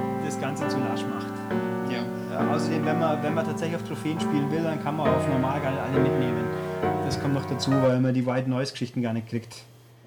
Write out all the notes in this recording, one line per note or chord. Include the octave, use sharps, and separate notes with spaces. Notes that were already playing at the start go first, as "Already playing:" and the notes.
Already playing: A2 G3 C4
A2 G3 D4
A#2 F#3
A#2 F#3 D4
F#4
A2 G3
A2 G3
F#2 D#3 F#3 D#5
F#2 D#3 F#3
G2 D#3 F#3 F#5
D#5